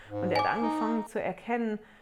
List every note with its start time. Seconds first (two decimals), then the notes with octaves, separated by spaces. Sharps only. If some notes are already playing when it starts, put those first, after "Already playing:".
0.08 G#2
0.36 G#5 D6
0.62 D#4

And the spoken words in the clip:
Und er hat angefangen zu erkennen,